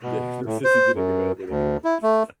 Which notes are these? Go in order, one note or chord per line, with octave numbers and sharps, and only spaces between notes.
B2
A2
C5
F#2
D2
E4
A3